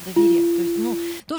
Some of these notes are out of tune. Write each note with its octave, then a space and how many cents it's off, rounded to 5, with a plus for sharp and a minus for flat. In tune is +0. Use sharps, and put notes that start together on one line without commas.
F4 -45